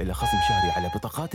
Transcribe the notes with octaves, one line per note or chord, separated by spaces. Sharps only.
G#5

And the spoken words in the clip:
إلى خصم شهري على بطاقات